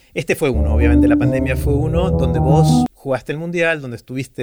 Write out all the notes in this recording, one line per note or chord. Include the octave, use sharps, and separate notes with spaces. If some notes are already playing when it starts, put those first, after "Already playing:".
D2
D4
C3
D#2
B1
E2
E2
D#3
D#3
B3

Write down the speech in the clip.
Este fue uno, obviamente la pandemia fue uno, donde vos jugaste el mundial, donde estuviste